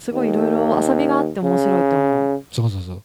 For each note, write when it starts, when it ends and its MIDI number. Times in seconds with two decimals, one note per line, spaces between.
0.13 1.30 39
1.44 2.34 49